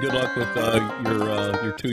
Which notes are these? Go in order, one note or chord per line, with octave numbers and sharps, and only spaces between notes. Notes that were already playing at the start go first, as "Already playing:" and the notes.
Already playing: C5
C#4
C#4
G3
D#3 G4
C#4 G#4
C4 A#4
C4 A#4
C4 G4
F4
D#4 A#4
A#4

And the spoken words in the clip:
good luck with uh, your uh, your two